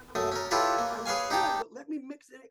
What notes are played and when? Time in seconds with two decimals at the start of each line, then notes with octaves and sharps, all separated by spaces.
0.15 F#2 A3 D#6
0.32 C#4 A#4
0.51 E4 F4 G4 A4 B4 C#5
0.78 A#3
1.06 G#4 B4 C#5 F5 G#5
1.30 D#4 G4 G5 A5 A#5